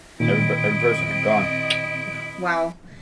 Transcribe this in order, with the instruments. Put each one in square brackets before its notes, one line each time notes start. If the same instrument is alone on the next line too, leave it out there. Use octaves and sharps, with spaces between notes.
[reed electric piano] A#2 D#3 [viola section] C4 D#5 [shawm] E4 [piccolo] D7